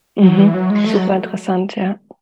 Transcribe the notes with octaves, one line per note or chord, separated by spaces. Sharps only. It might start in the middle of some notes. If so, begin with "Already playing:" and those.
F#3
E3
F#3
G#3
A3
F#3